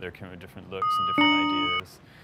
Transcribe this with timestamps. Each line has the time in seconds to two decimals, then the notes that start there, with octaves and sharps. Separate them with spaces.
0.82 D#6
1.18 D4 A#5 C#7 F#7